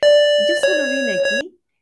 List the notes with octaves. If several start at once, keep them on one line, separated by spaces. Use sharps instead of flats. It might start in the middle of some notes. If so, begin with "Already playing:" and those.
D5
C#5
C#5